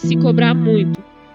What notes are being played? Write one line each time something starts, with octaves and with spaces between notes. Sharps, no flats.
E3 A#3 E4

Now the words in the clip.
se cobrar muito.